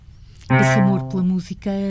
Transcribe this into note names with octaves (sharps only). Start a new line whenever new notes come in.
C3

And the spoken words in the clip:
esse amor pela música